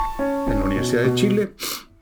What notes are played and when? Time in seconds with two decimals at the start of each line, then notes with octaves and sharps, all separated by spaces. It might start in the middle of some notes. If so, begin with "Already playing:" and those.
Already playing: A5 C#6
0.19 C#4
0.48 C#4
0.76 B2
1.04 B2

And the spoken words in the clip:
en la Universidad de Chile